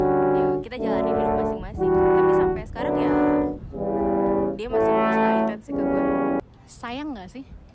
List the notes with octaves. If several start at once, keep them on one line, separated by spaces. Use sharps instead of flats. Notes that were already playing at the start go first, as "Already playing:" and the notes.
Already playing: D3 G3 C#4 F#4
F#2 D3 A3
E3 G3 D4 F#4
F#2 D3 F#3 B3 D4
E2 C#3 G3
A1 A2 F#3 A3
F#1 E2 C#3 G3 C#4